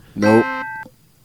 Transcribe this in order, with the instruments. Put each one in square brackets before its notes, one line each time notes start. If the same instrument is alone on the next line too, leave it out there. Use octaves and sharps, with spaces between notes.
[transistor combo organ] C4 [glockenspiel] A5 G6 B6